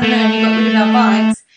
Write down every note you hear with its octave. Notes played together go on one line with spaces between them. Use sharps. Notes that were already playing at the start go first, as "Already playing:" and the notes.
A3